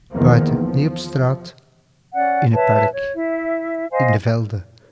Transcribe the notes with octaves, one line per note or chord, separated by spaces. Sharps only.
E2 D#3 F3 A#3
F3
C#4 D5 F#5
B4 C#5 E5 A5
C#5
E4 E5
C5 D#5 F5 G#5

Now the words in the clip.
buiten, niet op straat, in een park, in de velden.